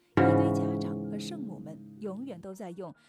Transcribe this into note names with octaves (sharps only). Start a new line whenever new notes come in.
G#2 C#3 E3 F#4